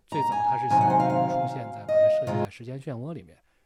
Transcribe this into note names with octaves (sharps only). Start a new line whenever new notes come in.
A#5
G#5
C3 D#3 F#3 G#5
F#5
C5
F5
F5
D#5
C3 D#3 G#3 F4